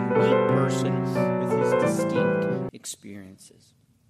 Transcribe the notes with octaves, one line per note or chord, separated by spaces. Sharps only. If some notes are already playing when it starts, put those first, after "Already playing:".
Already playing: B2 G3
B4
B2 G3 A4
C5
C3 F#3
C3 F#3
B2 F#3 D5
B2 F#3 A4
B4
C5
A2 E3 G3 D5
C5
A2 E3 G3 B4
C3 F#3